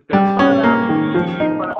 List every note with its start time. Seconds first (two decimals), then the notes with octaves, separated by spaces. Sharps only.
0.13 G3
0.39 C#4
0.64 A#3
0.89 D#3
1.14 F3
1.40 D#4